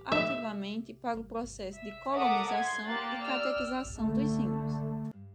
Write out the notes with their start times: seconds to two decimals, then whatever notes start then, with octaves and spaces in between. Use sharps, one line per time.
0.12 E5
1.74 E5
2.12 A4 A#4 E5 F#5 D6 D#6
2.53 C6 G#6
2.86 A#3 G4 A#4 C6 F#6 A6
3.22 D5 G5 E6 F6
3.99 D3 A3